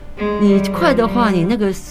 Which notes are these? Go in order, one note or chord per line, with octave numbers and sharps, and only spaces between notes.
G#3
G3
F3
G3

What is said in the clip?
你快的话，你那个